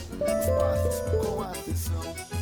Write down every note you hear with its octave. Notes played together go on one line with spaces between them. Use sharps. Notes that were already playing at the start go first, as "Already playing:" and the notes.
D5
A3 E5
C5
D5
A3
B4
B2 A4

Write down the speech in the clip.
os passos com atenção.